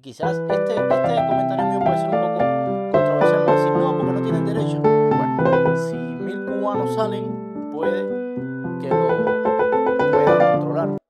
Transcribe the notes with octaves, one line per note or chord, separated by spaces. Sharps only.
E3 B4
G3 B4 D5
C3 B4 D5
C5 E5
E3 D5 F5
E5 G5
C3 E5 G5
G3 F5 A5
F5
E3 E5 G5
A3 D5 F5
C3 D5 F5
G3
D3 C5 E5
F3 B4 D5
D3 A4 C5
F3
C3
E3
D3
A3 A4
C3 A4
E3 B4
C5
B4
E3 B4
B3
G3
C4
B2 A4
G3
A3
D4
G3 B4
B3
C3
F3
E3 A4 C5
B4
A3
B4
A3 A4 C5
B4
C4 A4
B4
D3 B4
A4 C5
F3 B4 D5
D5 F5
D3
G3